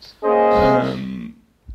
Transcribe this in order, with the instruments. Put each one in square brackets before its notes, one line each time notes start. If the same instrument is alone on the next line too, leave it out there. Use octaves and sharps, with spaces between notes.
[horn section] A#3 C#4 G#4 C5 D#5